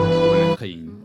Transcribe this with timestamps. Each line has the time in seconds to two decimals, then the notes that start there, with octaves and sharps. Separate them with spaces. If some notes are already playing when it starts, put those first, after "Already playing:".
Already playing: G1 G2 E3 B4
0.12 B4